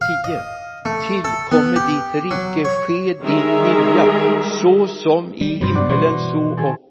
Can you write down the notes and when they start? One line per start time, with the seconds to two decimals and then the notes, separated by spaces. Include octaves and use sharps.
0.01 F5
0.24 D#5
0.85 A3
1.24 A4
1.51 B3
1.76 G4
2.31 F#3
2.65 C#5
3.22 D#3 G3 G#3 G#4 A#4 E5
5.41 G3
5.61 G2 C3 F#3 C5 B5
5.75 D5 F#5
5.89 B2 E3 C6 C#6
6.57 D#3 G#4 A4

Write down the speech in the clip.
10 tillkommer ditt rike, ske din vilja så som i himmelen så och